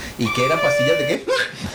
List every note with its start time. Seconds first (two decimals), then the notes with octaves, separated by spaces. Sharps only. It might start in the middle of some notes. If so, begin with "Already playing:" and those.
0.25 D6
0.57 D5